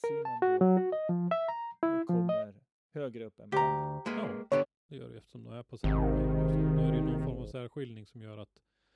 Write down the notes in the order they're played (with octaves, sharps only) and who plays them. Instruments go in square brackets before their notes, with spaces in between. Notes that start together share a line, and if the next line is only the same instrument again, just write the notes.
[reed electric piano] A#4
A5
F#4
F#3
F#4
D#5
F3
E5
A#5
E4
F3
D#5
[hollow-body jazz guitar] D2 [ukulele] G4 A#5
[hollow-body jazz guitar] G#3 A#3 B4
[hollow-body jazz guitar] D3 B3 G4 [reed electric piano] C#5
[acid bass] G#1 [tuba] C3 [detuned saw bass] D#3